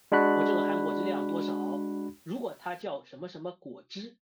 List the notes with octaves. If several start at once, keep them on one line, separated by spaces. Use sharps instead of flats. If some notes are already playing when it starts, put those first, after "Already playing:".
G#3 D4 F#4 B5 F#6